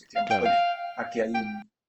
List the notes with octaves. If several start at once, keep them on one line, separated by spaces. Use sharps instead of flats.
F5
G5
F5
G5